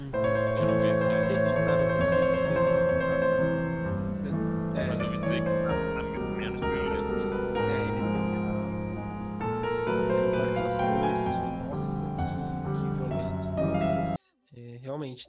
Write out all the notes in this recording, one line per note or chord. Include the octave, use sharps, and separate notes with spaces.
A2 C5
C#5
C5
C#5
E3 A3 C5
C#5
C5
C#5
C5
A2
C#5
C5
C#5
C5
E3 A3 C#5
C5
C#5
C5
F2 C#5
C5
C#5
C5
C3 E3 C#5
C5
C#5
C5
F2 C#5
C5
C#5
C5
C3 E3
G2
E3 A3
G2 D#5
D5
E3 A3 C#5
C5
C#2 A#4
B2 G3
C#2 A#4
A4
B2 G3 A#4
B4
G#2 A#4
F3 G#3
G#2
F3 G#3
A#2 A4
A#4
F#3 A3 B4
C5
A#2 B4
F5
F#3 A3 G5
G#5
F2 G5
D3 G3
F2 F#5
D3 G3
F#2 E5
C#3 E3 G3 D#5
F5
E5